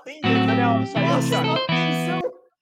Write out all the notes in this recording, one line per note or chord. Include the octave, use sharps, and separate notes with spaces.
A2 F#3 C4 F#4
F#4
G4
C3 E3 A3
B4
A4
C5
E3 B3 E4